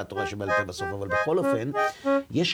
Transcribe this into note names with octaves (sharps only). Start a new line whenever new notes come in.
G4
C5 D#5 G#5
G4
C5 D#5 G#5
C#4
G#4 D#5 G5
C#4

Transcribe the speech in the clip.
התורה שבעל פה בסוף, אבל בכל אופן, יש